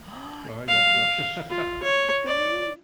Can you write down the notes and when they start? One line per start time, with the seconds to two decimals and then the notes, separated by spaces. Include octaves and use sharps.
0.68 F5
1.50 F4
1.83 C#5
2.27 D5